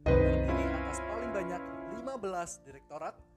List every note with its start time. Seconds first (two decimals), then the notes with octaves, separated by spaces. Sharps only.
0.06 C2 F#2 C3 D#3 B4 C5 D#5
0.48 C#4 E4 F4